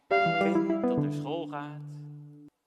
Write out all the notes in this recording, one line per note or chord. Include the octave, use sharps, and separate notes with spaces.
G3 F5
E3
G3
E4
E4
B3
D3